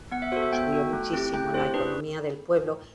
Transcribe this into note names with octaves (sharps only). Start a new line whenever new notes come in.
B3 F#5
E5
F#4 A4 C5
E5
B3 G5
F#4 A4
A3
C4 E4 G4
A3 G5
C4 E4 G4 C5
D4 B4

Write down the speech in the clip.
subió muchísimo la economía del pueblo.